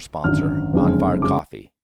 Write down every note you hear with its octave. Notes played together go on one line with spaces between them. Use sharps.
G#1 F#2 D3 F6
F#1 F2 D3 G#3
C#3 G#3 D6